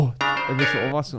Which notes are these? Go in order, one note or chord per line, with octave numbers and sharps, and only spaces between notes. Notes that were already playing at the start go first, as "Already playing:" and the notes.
C#3 D4 A#5
C5
D4 G#4 A#4 C#5